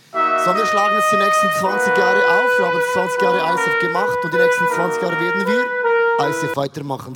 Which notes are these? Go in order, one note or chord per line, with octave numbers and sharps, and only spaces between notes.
A#3 D#4 F#4 E5
D#5
A#3 D#4 F#4 B4
A#3 C#4 F#4 B4
A#4
B4
B4
A#3 D#4 F#4 A#4
A#4
B4
A#4
E4 B4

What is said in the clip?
So, wir schlagen jetzt die nächsten 20 Jahre auf. Wir haben 20 Jahre ICF gemacht und die nächsten 20 Jahre werden wir ICF weitermachen.